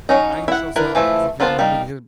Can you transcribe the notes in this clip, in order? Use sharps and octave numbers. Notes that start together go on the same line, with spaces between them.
F#3 C#4 D#4
E4 F#5
D4 E4 A#4 B4
E3 F3 A3 E4
A#3 B3 F4 C5 A5
G3 A#3 D#4